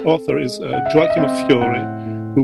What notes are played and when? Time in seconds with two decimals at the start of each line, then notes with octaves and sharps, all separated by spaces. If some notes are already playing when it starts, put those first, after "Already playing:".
Already playing: C4 A4
0.28 G#3 D#5
0.73 C#3 F#5
0.86 E5
0.97 D#5
1.10 E5
1.18 C4
1.61 A2 F#5
2.06 A2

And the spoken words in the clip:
author is uh, Joachim of Fiore, who